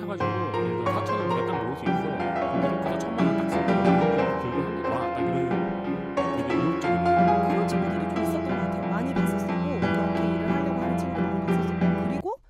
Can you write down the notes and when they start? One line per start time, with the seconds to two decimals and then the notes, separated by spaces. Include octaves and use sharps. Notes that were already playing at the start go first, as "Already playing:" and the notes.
Already playing: G#2 F3
0.20 G#2 C5 C6
0.54 F3 A#4 A#5
0.86 G#2 C#5 C#6
1.08 C5 C6
1.20 F3
1.30 A#4 A#5
1.53 E2
1.86 C#3 E3 G3 G4 G5
2.20 E2 F4 F5
2.36 E5
2.41 C#4 C#5
2.53 C#3 E3 G3
2.63 C#4 C#5
2.86 E2 E4
3.18 C#3 E3 G3 E4
3.52 E2 F4
3.68 G3 G4
3.85 C#3 E3 G3 G4
4.01 A#3 A#4
4.18 E2 C4 C5
4.52 C#3 F3
4.84 E2 C4 C5
5.01 F4
5.17 C#3 F3 F4
5.35 F4
5.51 E2 G3 G4
5.84 C#3 F3
6.17 E2 C#4 C#5
6.50 C#3 F3 E4 E5
6.84 F2 F4 F5
7.06 F4 F5
7.17 E3 G3
7.28 G#4 G#5
7.49 F2 F4 F5
7.72 G3 G4
7.82 E3 G3
7.94 F4
8.16 F2 E4
8.49 E3 G3 F4
8.82 F2
9.16 E3 G3
9.49 F2
9.82 E3 G3
10.15 F2 E4
10.48 E3 G3
10.81 F2 F4
11.15 E3 G3
11.48 F2 G3 G4
11.81 E3 G3